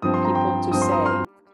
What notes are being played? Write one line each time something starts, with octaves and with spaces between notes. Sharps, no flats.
G2 F3 C4 D#6
C6
A#5
G5 C6
G2 F3 C4 D#6
C6
A#5 D#6
C6 F6